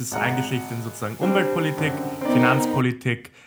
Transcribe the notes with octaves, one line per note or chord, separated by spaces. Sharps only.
G#1 F#5 A#5
G3 C4 D4
F#2 D3 C4
B3 C4 D#4 A#4 D5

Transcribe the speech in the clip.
ist eingeschichtet in sozusagen Umweltpolitik, Finanzpolitik,